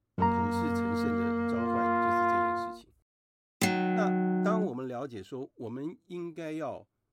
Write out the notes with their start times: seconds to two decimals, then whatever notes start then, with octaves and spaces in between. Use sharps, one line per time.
0.18 F#2 A#3 A#5
1.57 F4
3.61 D#3 F#3